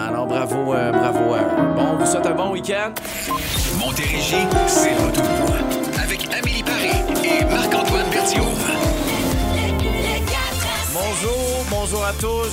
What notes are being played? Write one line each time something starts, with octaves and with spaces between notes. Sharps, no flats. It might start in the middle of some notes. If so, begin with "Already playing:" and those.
Already playing: F2 C#3 E3 D4 E4
D#4 F4
G4
E4 F#4
F#4 G#4
D#2 D#3 F4 G4
F4
E4 F#4
D#4 F4
D4 E4
E4
E2 C#3 E3 C#4 D#4
C#4 D#4
D#4 F4
E4 F#4
C#2 B2
F#2 D#3
F2 C3 D#3
F#4 G#4
F#4
F4 G4
F#4
D#4 F4
D#2 D3 D4 E4
D#4 F4
F4
D4 E4
C4 D4
D#2 D#3
E2 B2 C#4 D#4
F#4
F4 G4
C#4 D#4
E4
D#4 F4
C2 B2 E4 F#4
G#4
F4 G4
F#4 G#4
F4 G4
D2 C3 D#3
D#4
D4 E4
C#4 D#4
F2 C3 E3 C4 D4
G#3
G3
G3 A3
D3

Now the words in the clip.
Alors, bravo, euh, bravo à eux. Bon, on vous souhaite un bon week-end. Montérégie, c'est retour. Avec Amélie Paris et Marc-Antoine Berthiaume. Bonjour, bonjour à tous.